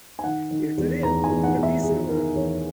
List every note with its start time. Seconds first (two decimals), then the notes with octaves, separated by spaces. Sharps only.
0.19 G#5
0.24 D#3 F#5
0.51 D#3
0.78 E2
1.03 E2 A#5
1.24 G#5
1.30 E2
1.43 F#5
1.56 E2
1.63 E5
1.82 D#3 G#4
2.09 D#3 A#4
2.35 E2 C#5